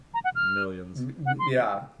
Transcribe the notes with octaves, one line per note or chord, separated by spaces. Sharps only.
A#5
F#5
F6
F#5
C6